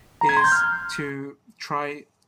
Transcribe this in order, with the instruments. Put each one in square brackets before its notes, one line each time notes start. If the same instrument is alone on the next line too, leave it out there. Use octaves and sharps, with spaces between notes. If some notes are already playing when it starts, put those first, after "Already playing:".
[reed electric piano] A#5
G#6
C6
G6
F6